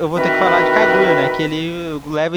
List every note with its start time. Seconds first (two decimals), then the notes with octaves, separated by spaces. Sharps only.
0.16 D#3 E3 C4 F#4 A#4 B4